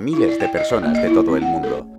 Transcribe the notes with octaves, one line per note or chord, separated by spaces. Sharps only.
E4
D5
G5
D#5
D5
A#3
D#5
E4
C4
F#5
A4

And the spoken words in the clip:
miles de personas de todo el mundo,